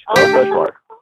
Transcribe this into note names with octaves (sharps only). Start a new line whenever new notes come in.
G4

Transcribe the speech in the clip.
Cold approach more.